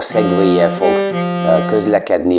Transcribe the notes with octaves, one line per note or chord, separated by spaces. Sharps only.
F3
G3
F3